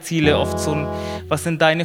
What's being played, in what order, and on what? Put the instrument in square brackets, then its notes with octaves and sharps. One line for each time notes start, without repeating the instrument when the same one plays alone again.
[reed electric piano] F2 F#4 [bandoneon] E3 G#3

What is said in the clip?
Ziele? Oft so, was sind deine